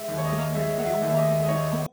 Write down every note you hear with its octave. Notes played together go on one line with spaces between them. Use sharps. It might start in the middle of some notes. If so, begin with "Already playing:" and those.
Already playing: G#3 E5
D#2
C#5
D#5
G#3 E5
F#5
E5
D#2
E5
D#5
D#5
D#4 C#5